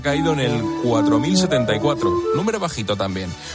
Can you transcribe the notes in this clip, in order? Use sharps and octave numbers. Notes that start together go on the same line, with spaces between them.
C#4
D3
E4
D4
F#3
D#5
D3
E4
F4
A4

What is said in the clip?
caído en el 4.074. Número bajito también.